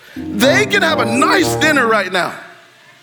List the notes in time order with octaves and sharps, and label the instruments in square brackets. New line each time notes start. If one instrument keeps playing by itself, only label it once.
[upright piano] F2 D#3
[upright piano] G#1 [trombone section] C3
[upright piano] G2 D#3 G3
[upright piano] G2 [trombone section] A#2
[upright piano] D#3 A#3 D#4 G4
[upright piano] D#2 [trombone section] A#2
[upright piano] C#3 G#3 C#4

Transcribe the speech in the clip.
They can have a nice dinner right now,